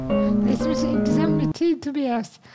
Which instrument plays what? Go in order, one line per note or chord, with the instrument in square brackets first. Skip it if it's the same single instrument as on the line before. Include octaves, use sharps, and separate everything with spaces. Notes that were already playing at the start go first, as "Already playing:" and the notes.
Already playing: [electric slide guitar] C3
G#3 C#5
A#2
A#2
A#2 C5
A#2
G#3
D#3
D#3